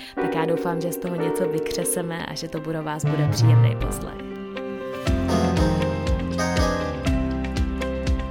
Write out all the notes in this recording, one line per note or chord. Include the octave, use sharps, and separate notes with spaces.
C#4 D4 F#4 G4 A#4 B4
D4 F#4 A4 A#4
D3
G#2
A#2
G1
F#3 G#3 A3 B3 C#4 F4
D#3 G#3 C4
G#4 D#5 F#5 G5 A#5
D4 G#4 B4 D#5 G#5